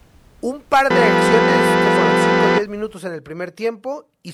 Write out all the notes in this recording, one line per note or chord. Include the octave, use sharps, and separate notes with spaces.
F3 G3 B3 A4 B4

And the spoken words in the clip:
un par de acciones que fueron 5 o 10 minutos en el primer tiempo y